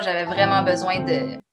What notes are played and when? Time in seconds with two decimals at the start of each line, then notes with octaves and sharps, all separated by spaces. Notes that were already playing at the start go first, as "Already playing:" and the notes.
Already playing: E5
0.27 A5
0.36 A2 E3 C4 G5
0.94 D3 A3 C4